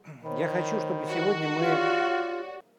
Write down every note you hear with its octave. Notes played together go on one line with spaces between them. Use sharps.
D#3 C5 C#5 B5
F#4
F4 G4 C#5 D5